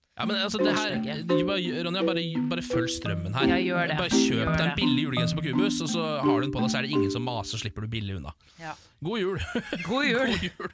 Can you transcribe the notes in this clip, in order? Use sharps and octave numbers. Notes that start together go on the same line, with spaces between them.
A3
D4 F#4 C5
A3
D4 F#4 C5
B3
E4 B4
B3
E4 B4
E3
A3 C4 E4 G4
E3
A3 C4 E4 G4
E3
B3 D4
E3
B3 D4
A3
D4 G4
A3
D4 G4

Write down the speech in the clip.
Ja, men altså, det her, bare, Ronja, bare, bare følg strømmen her. Ja, gjør det. Bare kjøp Gjør deg en det. billig julegenser på Kubus, og så har du den på deg, så er det ingen som maser, slipper du billig unna. Ja. God jul! God jul, God jul.